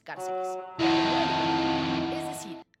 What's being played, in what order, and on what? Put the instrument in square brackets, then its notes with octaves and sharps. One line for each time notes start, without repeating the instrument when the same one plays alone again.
[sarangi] F#3
[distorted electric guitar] F2 D#3 [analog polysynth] E4 D#5 F#5 [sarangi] A5